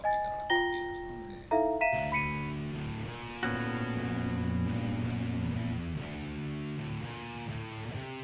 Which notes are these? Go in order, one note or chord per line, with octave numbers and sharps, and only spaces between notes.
D#5 G#5 A6
F4 G5 A#5 A#6 G7
D#4 E4 A4 E5 F5 A#5
E5 F5 A#5 B6 D#7 E7
B5 B6 C#7 D#7
A#2 B3 C#4 F#4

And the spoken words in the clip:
aplicar a las partidas ¿no? De-